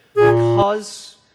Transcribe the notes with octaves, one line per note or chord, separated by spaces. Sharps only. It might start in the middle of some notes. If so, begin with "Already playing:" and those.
A#2 G#4